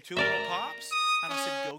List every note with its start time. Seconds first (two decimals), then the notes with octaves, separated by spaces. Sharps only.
0.17 A#4 D5 E5 A#5
0.91 D#6
1.29 C#4